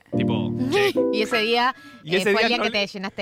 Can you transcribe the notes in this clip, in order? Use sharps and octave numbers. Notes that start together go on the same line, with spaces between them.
D#1 G2 A#2 D5
C4 E4 G4 B4
E6 G#6 D#7